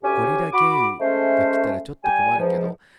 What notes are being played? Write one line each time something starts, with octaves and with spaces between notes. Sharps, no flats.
D2 C#4 G4 G#5
F#4 B5 D6
G#3 A3 C#4 C5
G3 G5 G#5
E2 G#2 F3